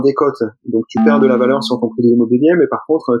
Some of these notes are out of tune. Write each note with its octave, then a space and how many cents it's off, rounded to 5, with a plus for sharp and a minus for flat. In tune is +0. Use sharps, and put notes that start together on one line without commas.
A3 +25